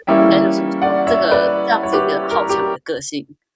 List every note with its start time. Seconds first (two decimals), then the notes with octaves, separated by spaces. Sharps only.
0.07 E3 G3 A#3 C#4 E4 E5 G5
0.82 D5 F#5
1.07 C#5 E5
1.31 B4 D5
1.83 C#5
1.93 G4 B4
2.31 A#4
2.49 G4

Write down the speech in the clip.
应该就这么说，这个这样子一个好强的个性，